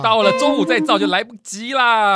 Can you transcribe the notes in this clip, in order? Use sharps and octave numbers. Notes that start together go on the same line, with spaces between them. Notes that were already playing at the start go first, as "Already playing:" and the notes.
A3 C5
A#3
C#4
D4
E4
D#4
D#4
D4